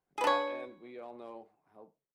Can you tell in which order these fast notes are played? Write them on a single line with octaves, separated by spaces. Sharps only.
G#4 B4 D4 C#5